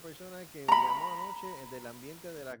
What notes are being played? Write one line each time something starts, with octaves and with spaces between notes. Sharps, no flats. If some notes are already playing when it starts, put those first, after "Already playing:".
A#5 B5